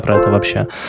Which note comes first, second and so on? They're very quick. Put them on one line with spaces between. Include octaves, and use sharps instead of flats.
C5 A4 F4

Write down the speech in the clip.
про это вообще.